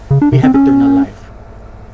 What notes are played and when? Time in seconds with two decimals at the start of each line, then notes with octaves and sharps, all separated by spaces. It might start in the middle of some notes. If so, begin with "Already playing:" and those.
0.11 C#3
0.22 D4
0.33 C3
0.43 C4
0.54 C#4